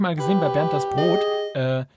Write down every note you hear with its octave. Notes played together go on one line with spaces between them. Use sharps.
G4 B4
G#4 D#5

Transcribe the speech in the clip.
mal gesehen bei Bernd das Brot, äh,